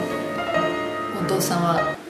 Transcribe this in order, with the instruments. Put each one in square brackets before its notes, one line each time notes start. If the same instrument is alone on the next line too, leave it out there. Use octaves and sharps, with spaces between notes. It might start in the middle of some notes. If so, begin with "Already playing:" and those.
Already playing: [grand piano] G#2 F3 A3 D4 D#5
C#5
F5
E5
G#2 F3 A3 D4 D#5
D3 F3 A#3
D#5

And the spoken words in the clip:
お父さんは